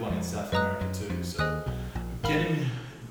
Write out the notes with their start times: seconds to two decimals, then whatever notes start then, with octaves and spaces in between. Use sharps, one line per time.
0.09 F2 F3
0.52 F#2 F#3 B4 D#5 A#5 D#6 F#6
0.81 F#2 F#3
1.09 F2 F3
1.38 D#2 D#3 G#4 D#5 G#5 D#6 F#6
1.66 B1 B2
1.95 A#1 A#2
2.23 G#1 G#2 A#4 F5 B5 F6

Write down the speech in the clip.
one in South America too. So getting